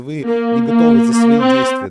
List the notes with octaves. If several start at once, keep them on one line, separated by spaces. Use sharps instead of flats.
A#3
A#3
A#3
C4